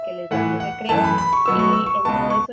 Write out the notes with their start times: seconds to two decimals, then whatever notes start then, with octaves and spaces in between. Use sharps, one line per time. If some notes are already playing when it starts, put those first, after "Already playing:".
Already playing: E5
0.31 A2 E3 A3 F#5
0.60 F#5
0.89 F#2 E3 A3 A5
1.04 B5
1.18 B5
1.33 C#6
1.46 B2 F#3 B3 E6
1.59 C#6
1.73 E6
1.86 C#6
2.05 C#2 B2 B3 A5
2.30 C#6